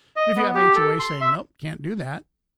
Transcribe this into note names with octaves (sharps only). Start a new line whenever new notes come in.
D#5
B3
G4
A4
C6
E5